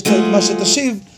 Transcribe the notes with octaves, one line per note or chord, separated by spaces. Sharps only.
F#3 G#3 A3 F4 G#4 C5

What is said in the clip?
מה שתשיב